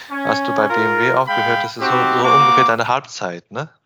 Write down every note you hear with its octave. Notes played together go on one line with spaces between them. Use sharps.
C#4
F4 A#4
G#3 F5 G5 B5
C4 D#4 F#4 G4
A#3 F#4 C5 D6